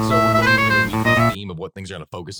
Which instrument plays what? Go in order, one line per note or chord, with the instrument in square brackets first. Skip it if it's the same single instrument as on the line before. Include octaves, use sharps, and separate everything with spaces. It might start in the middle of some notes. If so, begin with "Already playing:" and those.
Already playing: [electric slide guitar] A2
[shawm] E5
E5
B4
C5
C#5
C5
[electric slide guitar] A2
[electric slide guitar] A#2 [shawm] D#5
[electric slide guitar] A#2 [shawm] E5